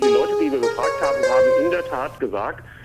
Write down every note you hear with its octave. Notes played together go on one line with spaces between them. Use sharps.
G#4
A#4
C#5
C#5
C5